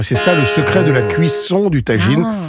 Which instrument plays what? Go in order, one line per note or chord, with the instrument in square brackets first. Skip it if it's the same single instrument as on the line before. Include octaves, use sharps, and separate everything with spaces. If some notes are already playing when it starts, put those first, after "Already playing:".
[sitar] G#3 F4